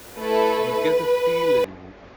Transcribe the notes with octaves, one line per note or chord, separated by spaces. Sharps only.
A3 E4 A4 B4